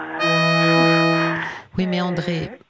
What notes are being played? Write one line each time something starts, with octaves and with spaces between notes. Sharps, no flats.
E3 D#5